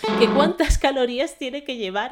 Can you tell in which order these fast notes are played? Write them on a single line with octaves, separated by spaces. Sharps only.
A4 G#3 F#3